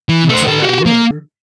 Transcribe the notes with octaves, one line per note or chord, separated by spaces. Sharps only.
E3
A3 C5
A4 B4
F#4 G4
A#3